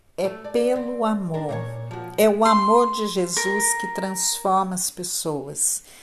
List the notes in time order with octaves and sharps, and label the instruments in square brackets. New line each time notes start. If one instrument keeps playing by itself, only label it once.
[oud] A3
D5
C4
D4 A#4
A#2 C5 C#5
F3 F#4
[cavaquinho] C6
A#4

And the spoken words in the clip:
é pelo amor. É o amor de Jesus que transforma as pessoas.